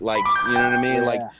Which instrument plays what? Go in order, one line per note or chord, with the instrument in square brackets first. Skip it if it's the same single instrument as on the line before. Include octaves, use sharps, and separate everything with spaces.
[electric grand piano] B5
D6
G6
G6
G5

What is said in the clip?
Like you know what I mean. Like